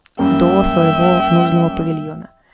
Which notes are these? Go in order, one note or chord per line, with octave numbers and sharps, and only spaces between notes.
F#2 G3 A#3 A#4 E5 G5